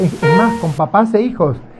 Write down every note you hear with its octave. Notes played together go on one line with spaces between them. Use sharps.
A#4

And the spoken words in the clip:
es más, con papás e hijos.